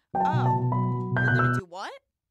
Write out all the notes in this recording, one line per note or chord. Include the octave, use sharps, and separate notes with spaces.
F#3 G5
A5
B2
A5
B2
F#3 B5
F#3
B2
G6
B2 F#6
E6